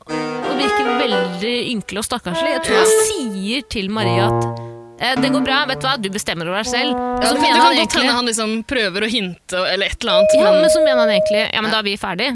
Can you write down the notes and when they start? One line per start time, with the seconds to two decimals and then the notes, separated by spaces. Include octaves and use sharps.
0.09 D#3 B3
0.42 D#3 F3 F#3 F#4 G4 A#4
0.62 G#4
0.85 C#3 B3 A#4
1.10 G3 C4 D4 B4
2.31 E4
2.69 A4
3.95 A#2
5.16 D3 C4
6.66 B3
7.38 A#5
10.10 D#5